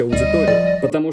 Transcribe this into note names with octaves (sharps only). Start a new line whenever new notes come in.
D2 G3 D#5
F3 D5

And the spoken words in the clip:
аудитории. Потому